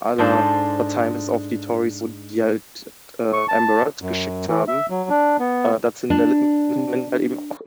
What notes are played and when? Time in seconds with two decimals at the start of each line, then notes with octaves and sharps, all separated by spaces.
0.18 G#2 D4 F4 A4 C5
3.33 C#6
3.48 A5
4.02 F#2
4.48 E3
4.68 E5
4.90 F#3
5.10 D4
5.39 B3
6.10 D4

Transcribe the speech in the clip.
aller Parteien bis auf die Tories, die halt äh, Amber Rudd geschickt haben. Äh, dazu in der Moment halt eben auch